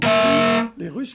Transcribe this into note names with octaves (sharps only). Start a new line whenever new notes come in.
A#3 E5